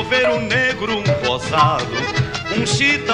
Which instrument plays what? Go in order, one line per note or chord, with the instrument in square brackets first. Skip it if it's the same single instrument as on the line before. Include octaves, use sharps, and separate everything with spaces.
[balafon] D#5
D5
C6